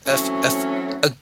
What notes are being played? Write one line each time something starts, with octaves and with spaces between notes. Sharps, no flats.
E3 F#3 A3 C4 C#4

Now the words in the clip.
a, a, a